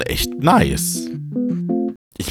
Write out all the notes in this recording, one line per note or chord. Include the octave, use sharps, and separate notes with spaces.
B2
B3 F4
C3
E3 G#3
F3
B3 E4
D3
G#3 B3
F3
A3 C4 F4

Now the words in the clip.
echt nice. Ich